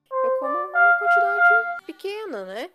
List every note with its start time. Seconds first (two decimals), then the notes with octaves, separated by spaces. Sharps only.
0.12 C5
0.43 D5
0.74 F5
1.06 F5
1.37 F5